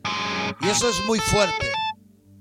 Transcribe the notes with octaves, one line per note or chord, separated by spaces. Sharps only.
F#2 G#3
A#2
C5
A4
C#5
A5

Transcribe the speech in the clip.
Y eso es muy fuerte.